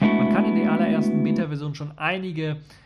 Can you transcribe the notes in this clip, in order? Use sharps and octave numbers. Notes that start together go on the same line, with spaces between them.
G#3 A3 B3 D4 E4 F#4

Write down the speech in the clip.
Man kann in der allerersten Beta-Version schon einige